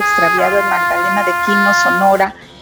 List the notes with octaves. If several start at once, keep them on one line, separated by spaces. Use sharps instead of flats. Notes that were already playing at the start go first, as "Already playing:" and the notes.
Already playing: G#4
F4
F4
F4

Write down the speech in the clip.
extraviado en Magdalena de Quino, Sonora.